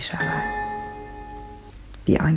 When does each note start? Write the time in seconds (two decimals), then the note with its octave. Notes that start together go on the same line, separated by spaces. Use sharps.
0.20 D2 G#4 A6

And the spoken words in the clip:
شود بیان